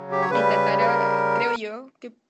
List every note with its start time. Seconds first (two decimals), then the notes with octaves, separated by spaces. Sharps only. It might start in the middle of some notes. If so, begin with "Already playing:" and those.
Already playing: C#3 F#3
0.12 G4
0.22 C#5
0.30 C#3 G3 B4
0.80 B4
0.86 A#4